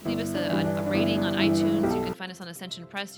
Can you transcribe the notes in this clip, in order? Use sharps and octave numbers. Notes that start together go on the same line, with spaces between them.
G1 E4
D4
G2 E3
D4
D4
G1 E4
D4
G2 E3 E4
E4
B1 G4
A4